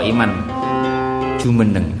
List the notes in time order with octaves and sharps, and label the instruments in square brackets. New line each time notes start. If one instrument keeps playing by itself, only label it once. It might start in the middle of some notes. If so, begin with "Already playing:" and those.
[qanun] D#5 F#5 C#6
C4
C3
C5 A5 D6
G#4 E5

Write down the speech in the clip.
iman jumeneng.